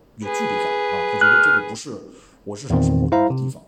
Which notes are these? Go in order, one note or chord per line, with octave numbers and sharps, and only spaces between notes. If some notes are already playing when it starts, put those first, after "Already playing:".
G#4 B4
F6 F#6
E2 A#2 D#3 C4
E4 C5 F5 A#5
C3